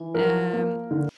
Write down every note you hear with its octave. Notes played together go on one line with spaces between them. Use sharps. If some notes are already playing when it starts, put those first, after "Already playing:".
Already playing: E3
F3 A#4
A#3
D3